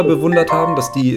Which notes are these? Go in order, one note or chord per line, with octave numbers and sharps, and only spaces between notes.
G4
G5 A6 A#6
D5 F5 A#5 C6 C#6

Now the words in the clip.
gucken. bewundert haben, dass die,